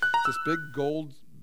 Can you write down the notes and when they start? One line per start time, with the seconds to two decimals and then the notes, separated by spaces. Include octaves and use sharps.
0.02 F#6
0.14 A#5
0.25 E6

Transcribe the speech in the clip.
It's this big gold